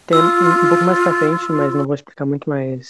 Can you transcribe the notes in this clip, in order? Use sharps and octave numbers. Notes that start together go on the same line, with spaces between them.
F4 E6